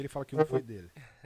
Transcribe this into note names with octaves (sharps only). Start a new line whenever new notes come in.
D#3
C3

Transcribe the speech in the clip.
ele fala que um foi dele.